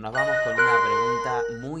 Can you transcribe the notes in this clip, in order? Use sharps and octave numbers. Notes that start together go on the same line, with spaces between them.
D#5 F#6 A#6
A#4 C6 F#6